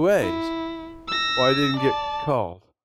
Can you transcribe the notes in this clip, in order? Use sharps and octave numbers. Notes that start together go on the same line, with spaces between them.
E4
E6 A#6
D5 A5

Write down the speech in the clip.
ways. Well, I didn't get called.